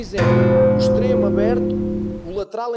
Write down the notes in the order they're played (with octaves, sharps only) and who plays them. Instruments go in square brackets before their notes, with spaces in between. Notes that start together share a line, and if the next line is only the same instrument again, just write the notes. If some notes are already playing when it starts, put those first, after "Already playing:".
[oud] G#2 B2 F3